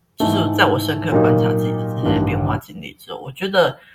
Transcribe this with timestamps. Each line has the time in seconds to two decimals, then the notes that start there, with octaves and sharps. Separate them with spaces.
0.20 G#2 E3 A3
1.12 A#2 F#3 A#3 D#4 G4
2.03 A1 G2 D#3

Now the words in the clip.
就是在我深刻观察自己的这些变化经历之后，我觉得